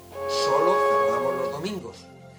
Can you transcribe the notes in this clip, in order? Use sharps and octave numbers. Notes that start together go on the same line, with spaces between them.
G#4 C#5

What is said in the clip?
Solo cerramos los domingos.